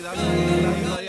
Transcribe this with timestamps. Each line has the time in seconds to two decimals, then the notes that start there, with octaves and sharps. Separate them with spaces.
0.16 E2 D#3 F3 G#3 F4